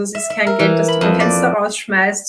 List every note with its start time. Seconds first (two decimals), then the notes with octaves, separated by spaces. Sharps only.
0.15 E5
0.30 E5
0.47 A#4
0.59 E3
0.88 B5
1.01 F2
1.20 D5